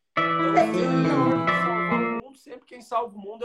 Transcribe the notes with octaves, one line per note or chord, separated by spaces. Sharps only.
E3 D5 E5
E4
A3
C4
E3
E4
F3 D5 E5
F3
A#3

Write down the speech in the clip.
Então, É, sempre e- a ordem de salvar o mundo, sempre quem salva o mundo